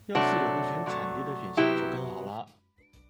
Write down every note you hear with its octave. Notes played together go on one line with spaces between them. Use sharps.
C3 F#3 A3 D4 F#4
C3 F#3 A3
C3 F#3 B3 E4 G4